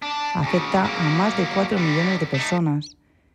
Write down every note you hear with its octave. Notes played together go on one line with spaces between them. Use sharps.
D4
D2 C#3
F#3 A#3
D3 G3
A3 D#4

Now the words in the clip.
afecta a más de 4 millones de personas,